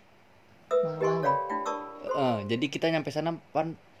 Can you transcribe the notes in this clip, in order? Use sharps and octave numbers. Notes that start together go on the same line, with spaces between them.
A#4 B4 E5 D#6 E6
G4 A#4 D#5 G#5 C6 C#6
A4 C#5 D5 F5 G5 B5
D4 E4 F4 G5
A#4 D5 A5 C#6 D#6 E6
A4 C5 C6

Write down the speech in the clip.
Malam. Eh, jadi kita nyampe sana pan